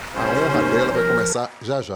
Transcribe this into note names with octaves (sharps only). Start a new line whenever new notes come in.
C2 C#4 C5
D#2
F3 A#4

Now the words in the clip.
A honra dela vai começar já já.